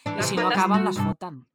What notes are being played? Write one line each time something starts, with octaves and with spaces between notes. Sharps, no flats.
E3 D4
C3 E3
D#4 A#4 B4
G3 F4 G4
F#4
G2 C3 A4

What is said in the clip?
I si no acaben, les foten.